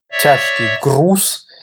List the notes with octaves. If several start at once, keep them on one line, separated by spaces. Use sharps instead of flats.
C#5 D5 E5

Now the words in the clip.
тяжкий груз,